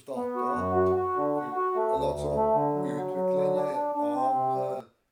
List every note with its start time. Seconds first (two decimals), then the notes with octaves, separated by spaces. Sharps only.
0.16 B3
0.36 F#4
0.55 F#2
0.76 F#4
0.96 F#4
1.16 D3
1.36 F#4
1.56 F#4
1.75 A3
1.95 D2
2.15 D2
2.36 A3
2.55 D3
2.75 F#3
2.95 F#3
3.15 F#3
3.35 D3
3.55 D4
3.74 D4
3.95 D4
4.15 C4
4.35 C3
4.55 G3